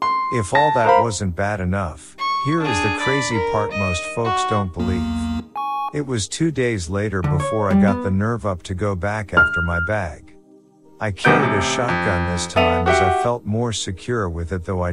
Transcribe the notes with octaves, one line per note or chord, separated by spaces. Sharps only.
C6
A5 A#6
A#4 C5 F5 B5
C#6
D4 G#4
D5 B5
A#4
D#5
F#4
B1 E2 A#3
G#5 C#6
D3
C#5
G3
B3
F6
D1 G1 C3 B3 G6 D7
A1 C3
F2
B3 A4 E5 D#7 F7
F#4 G4 E5 F#5